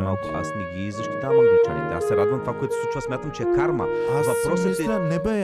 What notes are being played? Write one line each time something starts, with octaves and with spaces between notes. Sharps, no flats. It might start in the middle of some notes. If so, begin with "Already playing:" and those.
Already playing: C#5
D#2 D#3
A#1 G#2 D#3 C#5
A#4
D#2 C#3 F4
G#4
G#1 G#2 D#3 A#4
A#4
A#1 A#2 G#4
F4
G#1 G#2 D#3 A#4
C#2 C#3
C#5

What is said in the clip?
малко, аз не ги защитавам англичаните. Аз се радвам това, което се случва. Смятам, че е карма. Аз Въпросът мисля, е... не бе,